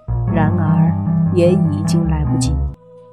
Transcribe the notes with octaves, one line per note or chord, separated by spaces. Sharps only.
A#1
A2 F#3
G2
E3 G3
G2
E3 G3
G2
E3 G3
G2
E3 G3
C#2
B2 G#3 C4
C#2